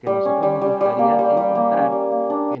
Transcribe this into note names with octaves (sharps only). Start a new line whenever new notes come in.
G3
C#4
G3
G3
G3
A#3
G3
G3
A#3
C#4
G3
A#3
D4